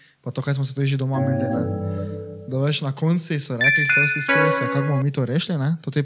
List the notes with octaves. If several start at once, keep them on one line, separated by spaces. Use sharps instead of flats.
G#2 B2 A#3 C4 C#5
G2 E3 G3 A4
A6 D7
F#6 C7 D#7
C#4 B4 C#5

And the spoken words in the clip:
pa to, kaj smo se tudi že doma menili, ne, da veš, na konci so rekli Cowspiracy, kako bomo mi to rešili, ne, to je